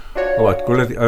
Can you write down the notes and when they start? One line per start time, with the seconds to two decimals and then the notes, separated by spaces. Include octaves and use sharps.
0.15 D4 F4 F#4 C#5